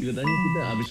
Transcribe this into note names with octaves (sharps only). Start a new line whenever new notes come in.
A3 B5 D6 B6 E7
F#3
E3
B2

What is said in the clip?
Ceritanya kita habis